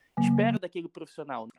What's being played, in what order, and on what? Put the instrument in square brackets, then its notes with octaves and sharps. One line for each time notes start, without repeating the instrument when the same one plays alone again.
[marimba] C#3 F#3 A#3 G#5